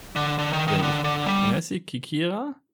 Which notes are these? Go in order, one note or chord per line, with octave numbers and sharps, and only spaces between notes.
D3
D3
D#3
D#3
D3
D3
G3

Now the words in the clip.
wenn ich, wie heißt sie, Kikira?